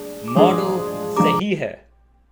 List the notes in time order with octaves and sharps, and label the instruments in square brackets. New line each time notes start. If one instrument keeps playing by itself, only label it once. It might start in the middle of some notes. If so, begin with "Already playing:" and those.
Already playing: [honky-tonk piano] D4 G#4
[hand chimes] D6
[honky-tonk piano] F3 G#3 D4 G#4 [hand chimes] C6 D#6
[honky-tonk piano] F3 G#3 D4 G#4 [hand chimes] A#5 D6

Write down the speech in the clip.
ماڈل صحیح ہے،